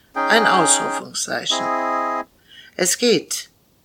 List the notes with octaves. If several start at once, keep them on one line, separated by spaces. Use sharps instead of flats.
C#4 D#4 G#4 G5
C4 E4 G#4 D#5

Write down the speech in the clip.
ein Ausrufungszeichen. Es geht.